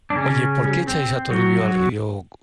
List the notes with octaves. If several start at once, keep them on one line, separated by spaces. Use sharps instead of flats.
D4
C#3 C#4
C4
F#3 F#4
F#3 F#4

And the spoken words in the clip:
Oye, ¿por qué mm. echáis a Toribio al río